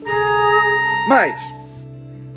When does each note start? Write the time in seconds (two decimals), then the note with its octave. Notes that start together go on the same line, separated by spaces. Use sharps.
0.07 G#4 A#5
0.83 A5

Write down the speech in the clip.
Mais,